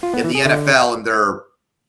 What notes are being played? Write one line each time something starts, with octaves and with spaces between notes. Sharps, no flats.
F4
B3
E3
G#4
D3